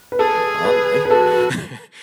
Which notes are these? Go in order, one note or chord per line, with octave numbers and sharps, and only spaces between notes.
B4
G#4 A4
B4
B4
F#4 A4